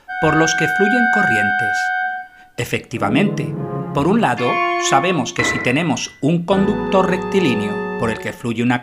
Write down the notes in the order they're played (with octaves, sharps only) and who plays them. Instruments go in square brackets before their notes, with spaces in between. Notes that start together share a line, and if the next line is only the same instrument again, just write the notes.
[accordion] F#5 G6
[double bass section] D3 E3 G#3
C#3 F3
[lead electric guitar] F4 [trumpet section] C#6
[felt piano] B6
[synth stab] A1 B3 B4 [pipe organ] F#3 A5 [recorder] G#4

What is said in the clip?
por los que fluyen corrientes. Efectivamente, por un lado, sabemos que si tenemos un conductor rectilíneo por el que fluye una